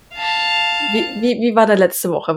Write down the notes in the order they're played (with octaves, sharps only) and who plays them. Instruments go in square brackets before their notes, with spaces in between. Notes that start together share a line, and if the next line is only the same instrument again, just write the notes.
[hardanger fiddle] F5 A5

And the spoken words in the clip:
wie, wie, wie war der letzte Woche?